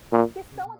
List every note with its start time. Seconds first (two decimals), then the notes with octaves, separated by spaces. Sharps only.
0.12 A#2